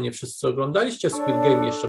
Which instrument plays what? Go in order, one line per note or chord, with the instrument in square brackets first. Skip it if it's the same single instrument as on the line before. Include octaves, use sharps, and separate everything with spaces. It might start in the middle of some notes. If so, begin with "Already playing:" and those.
[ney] D4 [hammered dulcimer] A4 C#5